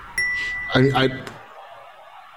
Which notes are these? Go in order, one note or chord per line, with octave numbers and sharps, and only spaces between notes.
B6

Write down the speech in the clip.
I, I